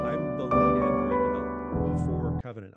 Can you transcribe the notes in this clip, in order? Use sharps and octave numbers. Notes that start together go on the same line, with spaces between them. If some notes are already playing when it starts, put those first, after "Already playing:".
Already playing: D2 D3 F#3 B3 D5 D6
D2 D3 G3 B3 D5 D6
C#5 C#6
B4 B5
E1 E2 D3